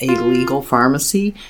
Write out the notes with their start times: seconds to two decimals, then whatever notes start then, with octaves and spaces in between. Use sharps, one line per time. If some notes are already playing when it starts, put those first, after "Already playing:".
0.09 F4